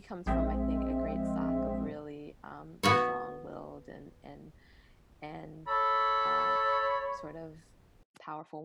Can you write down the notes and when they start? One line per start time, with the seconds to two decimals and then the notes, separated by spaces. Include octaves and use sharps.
0.26 A#1 G#3 C4 E5
2.83 B3 F#4 C#5
5.68 A4 C#5 B5